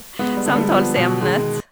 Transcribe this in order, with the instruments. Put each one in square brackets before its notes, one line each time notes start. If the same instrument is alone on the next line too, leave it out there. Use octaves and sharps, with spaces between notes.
[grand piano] G#3 [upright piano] B3
[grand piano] G3
[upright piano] D3
[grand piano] G3
[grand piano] F3 [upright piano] B3
[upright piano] B2
[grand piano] D#3 [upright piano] G#3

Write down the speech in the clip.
samtalsämnet.